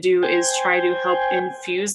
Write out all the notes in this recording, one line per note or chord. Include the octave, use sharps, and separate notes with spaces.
C5 G5 G#5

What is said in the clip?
do is try to help infuse